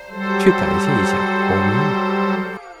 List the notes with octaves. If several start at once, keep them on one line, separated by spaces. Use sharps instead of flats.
F#3 G3 A4 C5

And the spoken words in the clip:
去感谢一下猫咪们。